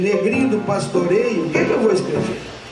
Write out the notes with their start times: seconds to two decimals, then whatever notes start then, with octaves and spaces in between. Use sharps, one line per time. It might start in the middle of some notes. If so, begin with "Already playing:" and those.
0.12 C5 D5
0.33 A#2 G3 A#3
0.94 D3 G3 C4
1.55 C#3 F#3 A3 C4 B4
2.15 A2 F#3 A3